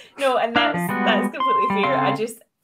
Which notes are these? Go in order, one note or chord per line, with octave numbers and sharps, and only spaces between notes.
D4 E4 F5
F3
G3 G#3 B3 F#4
C6
G3
C#3 C4 A4 F5 C6